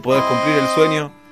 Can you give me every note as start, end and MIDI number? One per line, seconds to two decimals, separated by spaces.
0.11 0.98 60
0.11 0.98 75
0.11 0.98 84